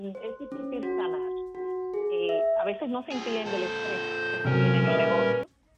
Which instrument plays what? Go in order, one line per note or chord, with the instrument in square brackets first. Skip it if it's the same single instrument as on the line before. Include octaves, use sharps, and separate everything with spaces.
[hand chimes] C5
C#4
F#4
F#4
G#4
E5
[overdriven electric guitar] F4 G#4
[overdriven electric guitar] A#2 A4 [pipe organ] C5 G6
[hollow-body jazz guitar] C3 F#3 [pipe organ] C#4 A#4
[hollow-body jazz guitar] G3 D#5 E5 [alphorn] B4